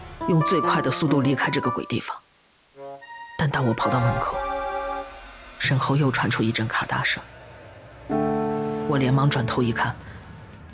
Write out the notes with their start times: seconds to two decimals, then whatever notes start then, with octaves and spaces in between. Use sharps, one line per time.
0.21 E4
0.41 D5
0.63 F3
0.91 D#5
1.08 C#3
1.24 C4
1.44 B4
1.64 D5
2.75 C#3
3.01 A#5
3.50 A#4 B4
3.81 C#4 F4 G4 F5
4.33 C#4 G4 D6
5.64 B2 D#3
8.09 D3 A3 G5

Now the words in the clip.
用最快的速度离开这个鬼地方。但当我跑到门口，身后又传出一阵咔嗒声。我连忙转头一看，